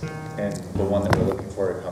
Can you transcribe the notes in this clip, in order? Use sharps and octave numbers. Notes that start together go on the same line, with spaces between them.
D#3
F#2
F#2 A#2 D3 D#3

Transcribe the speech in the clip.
and the one that we're looking for